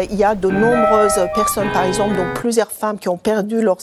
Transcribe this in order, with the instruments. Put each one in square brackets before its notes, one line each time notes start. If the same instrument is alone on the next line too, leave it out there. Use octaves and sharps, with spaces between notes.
[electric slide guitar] G2 D3 D#3 [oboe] G5
[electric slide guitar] D#5 G5 [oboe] E5
[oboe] D6
[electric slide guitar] C3 G#4 B4 [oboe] D#4
[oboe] B3